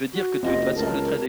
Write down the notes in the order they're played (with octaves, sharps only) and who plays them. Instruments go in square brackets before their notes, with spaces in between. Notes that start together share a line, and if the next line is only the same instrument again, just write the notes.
[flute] F#4
[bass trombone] F#1 [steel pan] C4 F4 G4 [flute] D#5
[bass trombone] C#2 [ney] A#4 [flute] A5